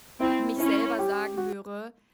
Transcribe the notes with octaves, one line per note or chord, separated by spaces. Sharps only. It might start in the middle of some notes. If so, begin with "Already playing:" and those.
C4 E4
C#4 E4
G4
F#4